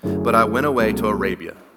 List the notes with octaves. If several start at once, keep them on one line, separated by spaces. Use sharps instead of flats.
F#2 D3 A3 E4 G#4
C#2 B2 F#3 A3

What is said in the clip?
but I went away to Arabia